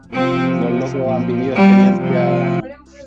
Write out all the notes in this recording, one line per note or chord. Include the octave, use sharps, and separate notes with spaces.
C3 F3 C4
A#2 F3
G3
C3 F3